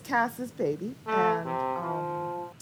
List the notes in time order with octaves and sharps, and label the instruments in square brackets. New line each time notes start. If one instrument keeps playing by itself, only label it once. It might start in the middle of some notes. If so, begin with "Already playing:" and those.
[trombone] A3
C3
F3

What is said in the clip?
Cass's baby, and um,